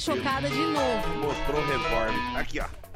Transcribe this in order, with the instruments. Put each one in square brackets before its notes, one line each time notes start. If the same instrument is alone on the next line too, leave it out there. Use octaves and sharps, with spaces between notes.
[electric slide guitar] A2
B2
C#3
[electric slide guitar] D#3 [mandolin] G#4
[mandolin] C#5 E5 A5
G#4
C#5 E5 A5
[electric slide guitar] D#3 [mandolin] B3
[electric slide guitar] D#3
[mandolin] F#4 B4 E5
[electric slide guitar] B2 [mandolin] B3